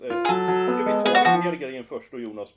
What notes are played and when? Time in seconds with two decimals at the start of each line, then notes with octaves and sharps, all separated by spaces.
0.10 F4
0.25 G#4
0.29 F#3 A4
0.48 F#3
0.68 B3
0.86 G#3
1.06 B3 G#4
1.15 F#4
1.25 F3 F#4